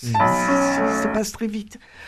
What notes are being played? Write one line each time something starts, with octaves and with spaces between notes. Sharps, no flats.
A5
B1 B5
C#4
A3